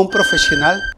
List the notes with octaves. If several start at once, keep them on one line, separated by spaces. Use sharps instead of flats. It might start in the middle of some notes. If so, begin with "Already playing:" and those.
G6